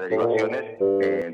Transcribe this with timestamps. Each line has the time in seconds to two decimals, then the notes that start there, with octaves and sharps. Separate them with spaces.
0.11 A2
0.21 A#2
0.33 A2
0.80 G2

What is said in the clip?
derivaciones eh,